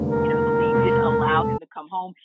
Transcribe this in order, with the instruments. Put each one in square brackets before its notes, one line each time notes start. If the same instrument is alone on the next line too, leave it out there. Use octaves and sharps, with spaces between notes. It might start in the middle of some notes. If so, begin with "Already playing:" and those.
Already playing: [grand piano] F1 E2 D3 G3 A#3
[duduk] A#4
[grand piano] E1 D2 C3
[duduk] A#4
A4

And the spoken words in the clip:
You know, the league did allow him to come home.